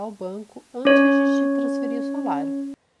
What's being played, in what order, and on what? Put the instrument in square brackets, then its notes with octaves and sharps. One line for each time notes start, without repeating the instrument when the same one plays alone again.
[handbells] C#4 C#5